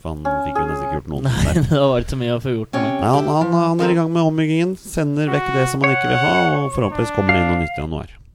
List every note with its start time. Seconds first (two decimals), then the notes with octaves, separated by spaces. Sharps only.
0.25 C#4
0.55 G#4
2.73 C3 C#4 C#5 G5
3.13 G4 E5
3.41 F3
3.79 D#3 C4 A4 A#5
5.28 F#4
5.84 C#5 F#5
6.93 D4
7.29 F5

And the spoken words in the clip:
For han fikk jo nesten ikke gjort noe. Nei, Der. det var ikke så mye å få gjort noe med. Nei, han, han, han er i gang med ombyggingen. Sender vekk det som han ikke vil ha, og forhåpentligvis kommer det inn noe nytt i januar.